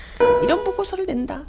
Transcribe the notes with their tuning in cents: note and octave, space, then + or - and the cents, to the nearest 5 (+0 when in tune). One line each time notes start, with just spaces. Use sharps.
B4 -25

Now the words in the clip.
이런 보고서를 낸다.